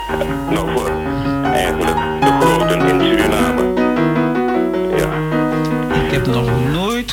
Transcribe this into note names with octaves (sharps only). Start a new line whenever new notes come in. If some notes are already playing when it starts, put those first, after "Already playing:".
Already playing: A#5
D#2
C#3
E3
D#2
D#2
C#3
C#3
D#2 F#5
D#2
D#2 G#5
A#5
D#2
C#3 G#5
E3 B4
E3 D#5
C#3 F#4
F#3 E4
D#2
B3
F#3
B3 D#4
D#3 E4
B3 E4
B3 F#4
F#4
F#3 E4
F#3
D#3
D#3
B3 D#4
D#3
B3
D#2
F#3
A#3
D#2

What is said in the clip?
Nou, voor eigenlijk de groten in Suriname. Ja. Ik heb nog nooit